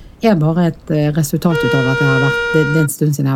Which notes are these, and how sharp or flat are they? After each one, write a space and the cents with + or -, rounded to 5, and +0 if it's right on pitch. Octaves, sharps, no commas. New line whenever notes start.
A#4 +20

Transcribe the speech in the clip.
er bare et eh, resultat ut av at vært, det er en stund siden jeg